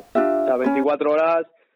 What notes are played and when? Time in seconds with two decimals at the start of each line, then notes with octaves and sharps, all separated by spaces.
0.15 D4 F4 G4 E5
0.64 C#4 B4